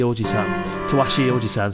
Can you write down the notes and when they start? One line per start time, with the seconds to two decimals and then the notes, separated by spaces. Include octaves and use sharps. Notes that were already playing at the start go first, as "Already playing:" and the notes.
0.24 G2 D3 F#3 F4
0.73 E4 D5